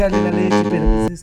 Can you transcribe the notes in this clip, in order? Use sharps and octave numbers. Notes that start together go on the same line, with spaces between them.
G#2
G#2
G#2
G#2
A2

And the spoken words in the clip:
al de la leche, pero pues es